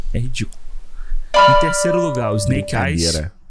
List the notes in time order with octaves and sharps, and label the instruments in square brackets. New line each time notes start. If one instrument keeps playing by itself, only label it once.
[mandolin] D5 B5 F6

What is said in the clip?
É ridículo. Em terceiro lugar, o Snake Eyes.